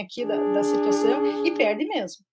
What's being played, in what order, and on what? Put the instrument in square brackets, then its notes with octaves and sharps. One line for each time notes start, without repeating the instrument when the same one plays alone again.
[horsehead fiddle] D4 G#4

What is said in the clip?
aqui da, da situação e perde mesmo.